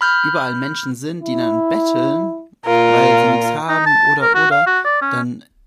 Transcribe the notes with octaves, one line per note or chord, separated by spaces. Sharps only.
B5 F6 G6
E4
A#2 F4 A#4
D#4
A5
A#4
F#4
F5
F#4
D5
C#4